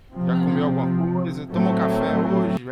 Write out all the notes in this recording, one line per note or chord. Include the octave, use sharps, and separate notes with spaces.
C3 F3 C4
A2 F#3 A3 C4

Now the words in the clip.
Já uhum. comeu alguma coisa? Tomou café hoje?